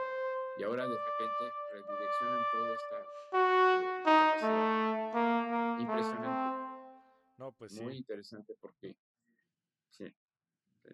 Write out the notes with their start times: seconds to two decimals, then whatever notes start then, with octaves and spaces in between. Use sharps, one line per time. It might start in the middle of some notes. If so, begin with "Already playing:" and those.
Already playing: C5
0.81 D5
1.89 D5
3.34 F#4
4.06 D#4
4.42 A3
5.14 A#3
5.51 A#3
5.88 A3
6.24 C4